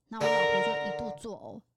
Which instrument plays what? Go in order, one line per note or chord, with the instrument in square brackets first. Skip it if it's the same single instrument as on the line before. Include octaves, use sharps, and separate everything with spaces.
[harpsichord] D3 [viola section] A#4 A#5